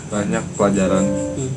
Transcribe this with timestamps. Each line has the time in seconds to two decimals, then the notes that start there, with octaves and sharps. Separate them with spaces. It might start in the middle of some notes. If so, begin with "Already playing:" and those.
0.23 F3 B3
0.85 F#2 D4 C5